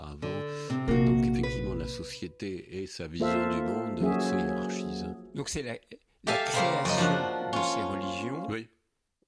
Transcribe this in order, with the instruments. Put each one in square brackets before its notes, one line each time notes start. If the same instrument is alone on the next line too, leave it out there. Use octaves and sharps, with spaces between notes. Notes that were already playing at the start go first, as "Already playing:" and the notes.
[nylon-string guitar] D3
C3
[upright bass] A#1 C3 [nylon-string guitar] A#3 F#4
[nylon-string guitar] B4
[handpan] A#3 F4 A4 C5 E5 F5
F#3 A#3 C#4 F#4 G#4 E5
[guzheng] G4 A4 E5 F5 G#5 A5
C#3 A#3 C5 F5 A#5 B5
F#2 D#5
F3 D4 F#4
C#4 F4